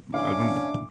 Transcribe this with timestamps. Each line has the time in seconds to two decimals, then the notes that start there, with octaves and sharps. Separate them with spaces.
0.14 D2 C#4 D4 E4 F5 D6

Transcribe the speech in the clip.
algún,